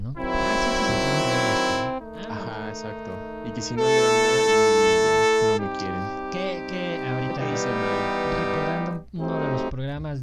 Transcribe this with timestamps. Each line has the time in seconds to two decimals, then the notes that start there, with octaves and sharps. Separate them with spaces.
0.17 D#3 F#3 C4 E4
1.97 D#3 A3 D#4
3.76 A3 E4 A4
5.56 G3 C4 D#4 G4
7.37 E3 G3 B3 D#4 G4
9.16 F#3 A3 C4 D#4 G4